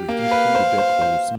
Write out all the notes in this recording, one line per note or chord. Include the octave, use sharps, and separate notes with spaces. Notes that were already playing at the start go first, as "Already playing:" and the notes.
Already playing: G4
A#3
F5
B4
C5
C5
C5